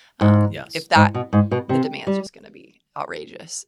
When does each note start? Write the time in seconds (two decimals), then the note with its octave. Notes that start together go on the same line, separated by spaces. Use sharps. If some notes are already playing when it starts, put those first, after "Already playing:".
0.21 G#2
0.96 G#2
1.14 B2
1.33 G#2
1.51 B2
1.69 C3
2.07 G3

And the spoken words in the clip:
um, Yes. if that, the demand's just gonna be outrageous.